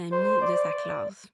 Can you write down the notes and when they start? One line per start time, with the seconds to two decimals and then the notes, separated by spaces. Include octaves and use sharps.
0.12 C5
0.42 D5